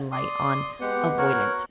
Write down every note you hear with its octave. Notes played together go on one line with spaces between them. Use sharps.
D5 C6 D#6
G#3 B3 G4 F#5
F#4 A#4 C#5